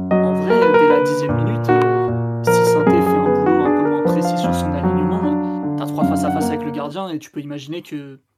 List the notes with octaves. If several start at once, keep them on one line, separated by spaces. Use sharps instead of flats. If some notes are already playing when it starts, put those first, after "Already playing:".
Already playing: F#2
F#3 D#5
A#3 A#4
B4
A#4
D3 B4
A#2
A#3 F#4
A#2
F3 A#4
A#4
A#4
F#2 G#4
G#4
B3 G#4
F#4
D4 G#4
A#4
F3 B4
F5
F2
F#3
D4
D3
F#2 F5
F#5
A#3